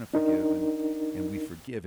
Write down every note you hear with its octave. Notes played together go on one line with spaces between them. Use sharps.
D4 D#4 A#4